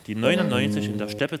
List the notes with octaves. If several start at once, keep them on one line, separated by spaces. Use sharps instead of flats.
G#3 C5
G#2
G#2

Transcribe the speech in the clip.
die 99 in der Steppe